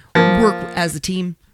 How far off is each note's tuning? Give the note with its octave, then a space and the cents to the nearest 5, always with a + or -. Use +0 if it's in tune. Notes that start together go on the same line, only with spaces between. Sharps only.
F3 +0 A#3 +0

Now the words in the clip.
work as a team